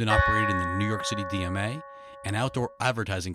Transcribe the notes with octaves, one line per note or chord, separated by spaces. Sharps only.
C#5 G#5 C#6 F#6 A6 A#6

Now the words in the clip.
and operated in the New York City DMA, and outdoor advertising